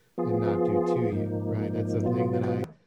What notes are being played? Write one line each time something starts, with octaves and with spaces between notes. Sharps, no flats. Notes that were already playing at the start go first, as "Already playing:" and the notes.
F3 B3 F4 G#4
G#2 F3 A#3 D#4
B2 F#3 B3 F4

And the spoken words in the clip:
and not do to you. Right. That's a thing that I